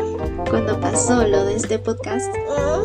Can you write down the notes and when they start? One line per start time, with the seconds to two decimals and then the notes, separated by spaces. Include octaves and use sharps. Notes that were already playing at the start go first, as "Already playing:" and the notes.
0.19 D#3 G4
0.38 F3
0.57 D5
0.69 D#3
0.82 F3
0.94 D#3 A#4
1.06 F3
1.19 D#3
1.32 D#3 A#4